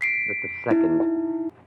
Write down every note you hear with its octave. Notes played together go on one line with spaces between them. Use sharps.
B6 C7 D7
D#4 E4